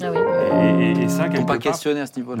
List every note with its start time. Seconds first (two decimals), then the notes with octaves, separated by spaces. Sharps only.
0.03 G#4
0.15 A#4
0.26 C5
0.39 C#5
0.50 C#3 F3 D#5